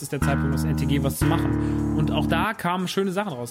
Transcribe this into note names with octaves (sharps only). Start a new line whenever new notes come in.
D#2
D2 A2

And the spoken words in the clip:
ist der Zeitpunkt aus NTG was zu machen. Und auch da kamen schöne Sachen raus.